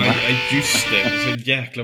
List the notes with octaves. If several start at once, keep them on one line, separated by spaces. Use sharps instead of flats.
A4 B4
A#4 D5
D4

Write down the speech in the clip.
med. Ja, just det. Så jäkla